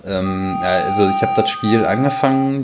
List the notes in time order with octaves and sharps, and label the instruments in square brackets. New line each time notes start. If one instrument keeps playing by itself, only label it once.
[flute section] G5 D#6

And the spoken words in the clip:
Ähm, also ich habe das Spiel angefangen.